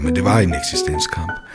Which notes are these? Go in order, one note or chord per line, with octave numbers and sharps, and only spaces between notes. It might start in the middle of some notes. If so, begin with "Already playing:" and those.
B3
C3
F5
F#4
A5
F#6